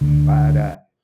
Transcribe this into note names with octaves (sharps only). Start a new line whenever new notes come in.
D2 D3